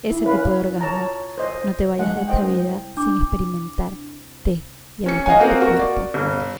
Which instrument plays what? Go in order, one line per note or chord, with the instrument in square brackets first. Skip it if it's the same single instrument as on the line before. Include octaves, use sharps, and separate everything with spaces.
[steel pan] E4
C#4 B4 F5
C#5 A5 A#5
C5 D#5
G#3 F#5
C5 D#5 G5
[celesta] D4 D6
[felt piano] C#4 C#7
D#5 F5 F#5 G#5
A#3 C4 F4 F#4
F#4 A#4 C#6
D5
G1